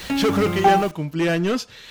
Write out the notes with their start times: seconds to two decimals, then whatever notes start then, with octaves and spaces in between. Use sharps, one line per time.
0.10 C#4
0.28 G2
0.46 F3
0.64 G4 G5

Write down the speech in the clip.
yo creo que ya no cumplí años,